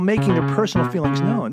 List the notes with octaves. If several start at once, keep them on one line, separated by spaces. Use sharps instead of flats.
C#3
B2
C#3
B2
C#3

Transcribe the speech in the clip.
making their personal feelings known.